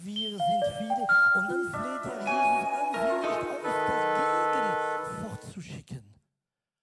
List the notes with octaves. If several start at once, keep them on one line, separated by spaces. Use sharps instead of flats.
G7
F5
D5
G5
F6
F4
D4 D#5 E5
F#3 B3 B4
C#4 F#4 F5 G#5
A3 E4 A#4 A5
F4
G#3 D#4 A4
D#3 A4 B4